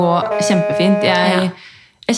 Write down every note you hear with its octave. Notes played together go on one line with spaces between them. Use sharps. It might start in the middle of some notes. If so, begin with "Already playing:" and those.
Already playing: F#3
A3
G#3